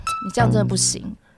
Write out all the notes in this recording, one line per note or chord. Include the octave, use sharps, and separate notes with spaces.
E6
B1